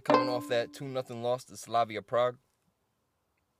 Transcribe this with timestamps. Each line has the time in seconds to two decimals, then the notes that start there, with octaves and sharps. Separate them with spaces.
0.10 D4 C5